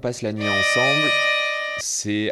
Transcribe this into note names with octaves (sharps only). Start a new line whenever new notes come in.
D5 D#5